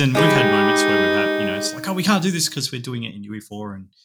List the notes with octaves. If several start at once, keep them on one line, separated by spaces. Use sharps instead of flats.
G#3 D#4 G4 B4